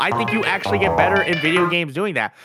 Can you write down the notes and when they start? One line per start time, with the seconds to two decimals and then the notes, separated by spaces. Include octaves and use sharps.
0.12 A#2
0.28 G#4
0.43 A#4
0.66 G2
0.84 E2
0.98 F#2
1.16 D5
1.33 D5
1.45 E4
1.56 F3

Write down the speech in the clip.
I think you actually get better in video games doing that.